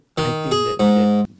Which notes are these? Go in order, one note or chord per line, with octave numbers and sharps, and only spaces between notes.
D#3
G#4
G#2